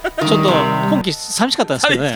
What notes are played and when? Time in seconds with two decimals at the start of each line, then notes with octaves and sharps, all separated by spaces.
0.21 D#3 G3
0.48 C3